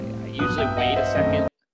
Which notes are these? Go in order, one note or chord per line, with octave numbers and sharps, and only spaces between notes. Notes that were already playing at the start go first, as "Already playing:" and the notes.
Already playing: A2 G3 C4
G2 F#3 B3 D#6 F#6
E5 G5
D#5 F#5
C5 E5
F#2 D#3 A3 C4 D#5